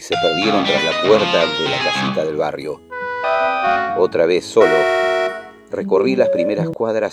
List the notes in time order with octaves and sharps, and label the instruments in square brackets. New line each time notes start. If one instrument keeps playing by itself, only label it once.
[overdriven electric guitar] F5
C#2
G3
B4
D#5
C#2
F3
A#4
C3
G#4
C2
[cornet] B4
[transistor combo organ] D5 G5 D#6 [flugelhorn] E5
[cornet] F#4 [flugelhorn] F5
[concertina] F#4 A#4 E5
[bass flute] G3
G4
G3
C#5
D5
E3